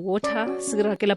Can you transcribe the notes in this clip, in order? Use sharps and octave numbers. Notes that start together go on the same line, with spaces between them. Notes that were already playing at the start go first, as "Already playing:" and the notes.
C#4 D5
F#4 C#5
C#4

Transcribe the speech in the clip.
water sirakela